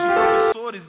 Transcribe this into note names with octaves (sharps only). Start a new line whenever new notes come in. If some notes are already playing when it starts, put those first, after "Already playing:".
Already playing: F4
G4
A4
G4